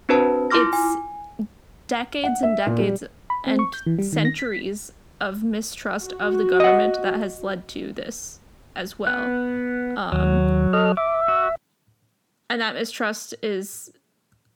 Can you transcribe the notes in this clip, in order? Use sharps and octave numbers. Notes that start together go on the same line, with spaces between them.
C4 D4 F#4 B4 C5 A5
E4 F4 C6 D6 F6 A#6
G#5
F#5
E5
A#2
G3
B5
C4
C#6
G6
E3
G3
D#3
A#6
B6
F#4
D#5 F#5
B3 B4 F#6
D#2 F#3
A4 D#5 F6
E5 D6
F#4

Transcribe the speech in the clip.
it's decades and decades and centuries of mistrust of the government that has led to this as well. Um, and that mistrust is